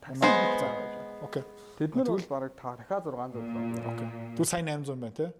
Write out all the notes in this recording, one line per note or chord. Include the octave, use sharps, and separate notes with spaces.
G#3 B3 C5
A#2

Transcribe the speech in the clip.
Таксид бич байгаа гэж байна. Окей. Тэд нар бол бараг дахиад 600 700. Окей. Түр сая 800 байна те.